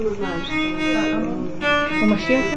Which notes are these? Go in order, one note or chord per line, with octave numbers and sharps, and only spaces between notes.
C#4
D#4
D#4
D4
D#4
E4